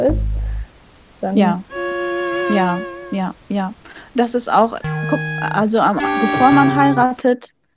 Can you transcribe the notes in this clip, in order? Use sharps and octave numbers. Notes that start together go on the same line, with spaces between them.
G#1
F4 C#5
D#3 G#5
D4 G4 C#5
C#3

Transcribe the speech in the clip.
ist, dann. Ja, ja, ja, ja. Das ist auch, guck, also bevor man heiratet,